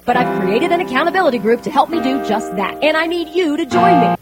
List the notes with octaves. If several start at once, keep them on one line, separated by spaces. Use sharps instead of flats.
E3 G3 C4 F4
A#3 D#4 G4
A#2 F3 A#3